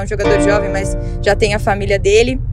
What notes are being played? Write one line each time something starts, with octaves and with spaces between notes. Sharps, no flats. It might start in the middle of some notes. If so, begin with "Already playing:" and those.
F3 D4 A#4